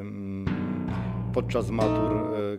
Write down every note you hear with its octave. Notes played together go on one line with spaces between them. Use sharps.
F#2 B2 D#3
A#1 F#2
A3 D#4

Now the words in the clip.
mm, podczas matur e,